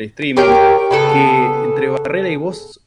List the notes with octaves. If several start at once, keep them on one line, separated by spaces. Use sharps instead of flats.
G4 A#4 C#5 G5
C#3 B3 A4